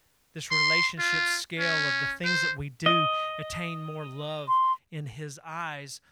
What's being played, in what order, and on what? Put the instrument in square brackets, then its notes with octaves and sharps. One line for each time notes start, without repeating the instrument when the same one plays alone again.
[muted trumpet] C6
F4
C#4
C5
[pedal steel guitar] D#5
[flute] C6